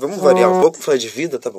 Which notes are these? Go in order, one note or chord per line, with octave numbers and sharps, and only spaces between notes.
F#3